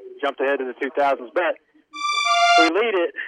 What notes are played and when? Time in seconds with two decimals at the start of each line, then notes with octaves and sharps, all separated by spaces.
1.92 D6
2.23 F5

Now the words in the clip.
jumped ahead to the 2000s. But so we lead it